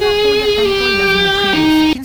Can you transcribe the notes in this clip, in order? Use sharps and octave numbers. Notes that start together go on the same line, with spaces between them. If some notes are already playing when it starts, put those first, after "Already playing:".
Already playing: G#4
G4
D#4